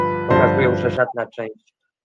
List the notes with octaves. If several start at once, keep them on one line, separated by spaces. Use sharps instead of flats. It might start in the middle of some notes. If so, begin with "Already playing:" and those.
Already playing: G2 D3 F3 B4 B5
G2 D3 F3 C5 C6